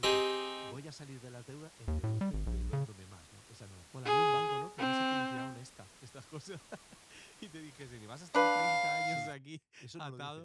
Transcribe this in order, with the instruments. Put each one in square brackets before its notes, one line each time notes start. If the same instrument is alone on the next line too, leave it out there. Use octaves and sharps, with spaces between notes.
[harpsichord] C4 D#4 G4 G#4
[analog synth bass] D#2
A2
G3
G#1
A#1
C#3
[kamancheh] G#4
C4
[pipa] D4 B4 [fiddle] F5